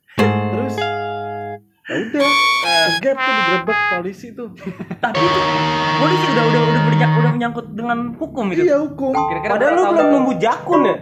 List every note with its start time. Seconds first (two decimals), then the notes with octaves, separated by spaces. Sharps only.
0.19 G#2 A3 G#4 C5
0.78 G#4 F5
2.21 C#6 D6
2.66 G#5 G#6
3.18 C4
3.68 G#4
5.15 D#3 C#5
9.14 A4 G5 A5 C6 D#6
9.67 A#4 F5
9.98 B4 D#5 G5 D#6
10.72 F4 F#4 D5 B5 C#6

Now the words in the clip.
Terus ya udah, Eh. kegap tuh digerebek polisi tuh. Tapi itu polisi udah udah udah bernya- udah menyangkut dengan hukum itu. iya hukum. Kira-kira Padahal lu belum nemu jakun ya?